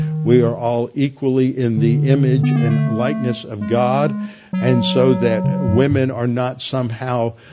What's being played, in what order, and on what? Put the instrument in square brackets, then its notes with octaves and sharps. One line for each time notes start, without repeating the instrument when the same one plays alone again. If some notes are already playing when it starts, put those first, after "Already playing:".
Already playing: [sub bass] D#3
D3
[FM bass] B3
A#3
A3
G#3
F#3
[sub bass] C#3
G2
G#2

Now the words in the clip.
We are all equally in the image and likeness of God, and so that women are not somehow